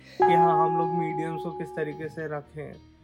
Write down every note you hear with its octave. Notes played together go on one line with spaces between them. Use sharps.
F#4 G#5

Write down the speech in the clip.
कि हाँ हम लोग मीडियम्स को किस तरीके से रखें।